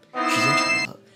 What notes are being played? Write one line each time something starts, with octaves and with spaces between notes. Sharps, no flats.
B3 C4 D#4 E4 C7 E7